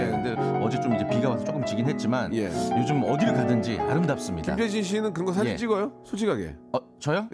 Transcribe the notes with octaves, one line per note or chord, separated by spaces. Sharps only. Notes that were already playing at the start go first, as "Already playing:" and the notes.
Already playing: C#3 F#3 A#3 F5
F#5
C#3 F#3 A#3 G5
F#5
F5
E5
B2 G#3 D#5
D5
D#5
E5
B2 G#3
B2 F#3 A3 F5
G5
F#5
F5
E5
B2 F#3 A3 D#5
D5
G#4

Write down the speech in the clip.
예. 근데 어제 좀 이제 비가 와서 조금 지긴 했지만 예. 요즘 어디를 가든지 아름답습니다. 김태진 씨는 그런 거 사진 예. 찍어요? 솔직하게. 어, 저요?